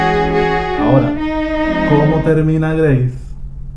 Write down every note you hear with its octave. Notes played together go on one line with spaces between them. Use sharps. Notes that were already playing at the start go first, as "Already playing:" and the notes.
Already playing: E3 G#3 C#4 F#4 G#4
F#4 G#4
D4
D#4
F3 G#3 C4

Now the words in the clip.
Ahora, ¿cómo termina Grace?